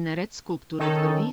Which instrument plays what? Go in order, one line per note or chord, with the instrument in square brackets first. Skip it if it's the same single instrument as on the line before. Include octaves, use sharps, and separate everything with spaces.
[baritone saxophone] D#3 [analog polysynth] C#4 D#4 A4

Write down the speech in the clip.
наред скулпторът върви